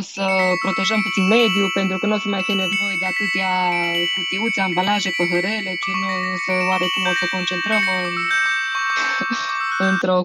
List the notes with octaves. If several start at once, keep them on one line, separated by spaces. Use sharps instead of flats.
E7
C#7
B6
C#6
E6
E6
B6
D7
F#7
E7
E7
F#7
E7
E7
F#7
E7
C#7
C#7
B6
B6
C#7
D7
F#7
F#7
F#7
B6
C#7
C#7
C#7
B6
F#7
C#7
B6
D7
C#7
B6
D6
C#6
A#6
A#6
C#7
D7
E7
G7
F#7
E7
G6
A#6
C#7
A#6
A#6
D6
E6
G6
D6
C#6
D6
D6
E6
F#6
G6